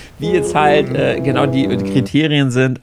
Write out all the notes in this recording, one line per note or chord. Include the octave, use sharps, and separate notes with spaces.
F2 G#3
E2
F2
F2 G3
F2 E3
G2
F2
G#2
G2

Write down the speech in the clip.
wie jetzt halt mhm. äh, genau die, die, Kriterien sind.